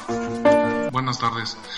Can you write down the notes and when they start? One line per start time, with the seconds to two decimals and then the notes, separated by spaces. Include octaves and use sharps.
0.08 A#2 F4
0.27 A#2
0.45 A#2 D4 D5
0.63 A#2